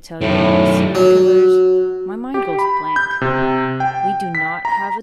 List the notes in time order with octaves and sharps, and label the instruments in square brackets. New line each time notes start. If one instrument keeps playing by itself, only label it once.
[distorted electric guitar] F#2 D#3 [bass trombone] A2
[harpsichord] F#3
[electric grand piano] G4
B5
G6
C3
G5
B6
A#5